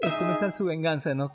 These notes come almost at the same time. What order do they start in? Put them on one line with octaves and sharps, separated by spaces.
E5 D#4 G#4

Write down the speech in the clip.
comenzar su venganza ¿no?